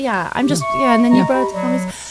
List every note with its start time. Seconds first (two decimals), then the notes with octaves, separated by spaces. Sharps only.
0.41 G4
0.61 E5 C#6
1.11 D#5 A#5
1.33 G4 B5
1.53 F#3 D5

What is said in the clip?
Yeah, I'm just yeah. And then Yeah. you brought it to comedies.